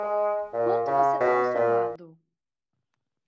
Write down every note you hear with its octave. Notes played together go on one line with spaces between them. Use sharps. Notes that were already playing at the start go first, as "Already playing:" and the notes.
Already playing: G#3
A#2
C#3
B2
A#2